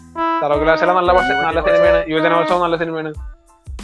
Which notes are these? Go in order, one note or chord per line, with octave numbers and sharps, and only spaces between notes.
E4
D#4
F#5
D5
D#4